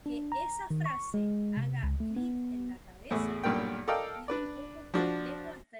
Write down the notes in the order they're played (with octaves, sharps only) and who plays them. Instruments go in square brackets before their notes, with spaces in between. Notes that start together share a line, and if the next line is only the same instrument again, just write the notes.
[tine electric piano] D4
A#5
D#3
C#6
G#3
C3
C#2
A3
B3
[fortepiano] E2 A2 A3 G#4
B1 G2 A#2 A#4 G5
A4 A#4 D5 D#5 F5 G5
D4 B4 D5
F3 D4 F#4